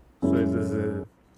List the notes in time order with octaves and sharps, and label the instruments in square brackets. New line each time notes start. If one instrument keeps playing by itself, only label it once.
[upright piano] F#2 C#3 G#3 C#4 E4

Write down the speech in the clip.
所以这是